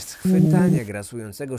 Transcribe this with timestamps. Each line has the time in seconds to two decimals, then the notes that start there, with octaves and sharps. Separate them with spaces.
0.25 F#3
0.39 D#3
0.53 F#3
0.68 D#3